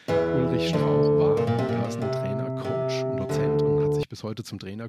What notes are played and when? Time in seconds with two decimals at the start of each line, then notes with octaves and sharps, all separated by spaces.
0.08 E2 E3
0.73 D2 D3
1.37 A#2
1.47 A#2
1.59 C3
1.69 A#2
1.84 A#2
2.01 C3
2.64 C3
3.29 D2 D3